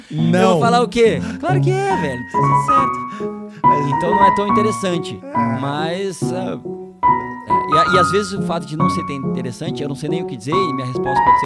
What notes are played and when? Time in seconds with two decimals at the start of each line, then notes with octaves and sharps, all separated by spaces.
0.18 A#2
0.62 F3 G#3
1.06 F2
1.49 C#3 G#3
1.90 F2 A#5
2.34 G#3 B5
2.38 C#3 C#6
2.52 B5
2.68 D#6
2.77 B2 C#6
3.20 G#3
3.64 B2 B5
3.92 A#5
4.06 G#3
4.12 A#5
4.21 B5
4.49 A#2 C#6
4.92 F#3
5.35 A#2 B5
5.78 F#3
6.22 B2
6.65 F#3
7.03 B5
7.08 B2 A#5
7.50 F#3 B5
7.72 D#6
7.86 F6
7.93 F#2 D#6
8.37 F3 G#3
8.80 F#2 C#6
9.23 F3 G#3
9.66 B2
10.08 F#3
10.52 B2 C#6
10.95 F#3
11.06 G#5
11.16 A#5
11.27 B5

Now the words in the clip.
Eu Não. vou falar o quê? Claro que é, velho, tá tudo certo. Mas- Então não é tão interessante. Ah. Mas. ah, é, e, e às vezes o fato de não ser tão interessante, eu não sei nem o que dizer, e minha resposta pode ser